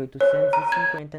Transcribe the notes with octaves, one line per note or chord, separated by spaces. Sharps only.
C#5
A#5
G#6